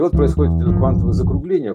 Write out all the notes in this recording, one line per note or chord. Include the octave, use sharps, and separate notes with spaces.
C#2 E3
E2
D1 G#1 F#2 F3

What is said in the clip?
вот происходит это квантовое закругление,